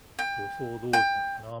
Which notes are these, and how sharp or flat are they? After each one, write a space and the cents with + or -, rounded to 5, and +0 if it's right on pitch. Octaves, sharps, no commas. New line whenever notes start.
G5 +25
G5 +20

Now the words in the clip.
予想通りなのかな。